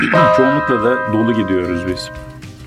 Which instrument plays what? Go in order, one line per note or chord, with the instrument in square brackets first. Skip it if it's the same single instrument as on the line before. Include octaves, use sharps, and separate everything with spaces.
[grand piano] C5 D#5 B5 E6